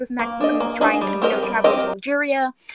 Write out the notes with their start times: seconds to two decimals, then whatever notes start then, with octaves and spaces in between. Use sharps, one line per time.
0.19 A#3
0.40 D4 G#4 D#5
0.60 A#3
0.81 D4 G#4 D#5
1.01 G3
1.22 C4 G4 A#4 D#5
1.43 G3
1.64 C4 G4 A#4 D#5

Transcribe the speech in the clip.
of mexicans trying to you know travel to algeria